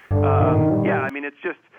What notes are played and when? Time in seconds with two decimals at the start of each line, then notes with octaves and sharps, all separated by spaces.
0.11 G2 D3
0.41 A#2 D#3
0.50 A2
0.59 A#2
0.71 G3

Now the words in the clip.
um, yeah, I mean, it's just